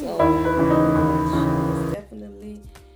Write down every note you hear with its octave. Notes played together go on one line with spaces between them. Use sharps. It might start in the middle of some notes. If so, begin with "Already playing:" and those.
D#2 E4
B4
C#3 E3
D#4
D#2
C#3 E3